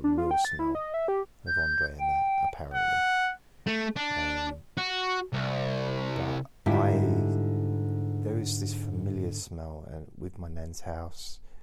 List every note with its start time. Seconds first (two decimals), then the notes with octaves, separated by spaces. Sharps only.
0.04 D4
0.18 F4
0.31 G5
0.45 A6
0.59 E4
0.75 D#5
0.94 E5
1.08 G4
1.46 G6
2.00 G5
2.74 F#5
3.67 A3
3.96 D4
4.78 F#4
5.33 C2
6.66 G#2 D3 G3 E4 F4 G4